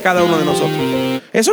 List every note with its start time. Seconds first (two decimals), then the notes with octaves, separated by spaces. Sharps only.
0.17 G#3 F4
0.38 F3
0.48 G4
0.59 D#3
0.79 C3 A#4
0.92 C5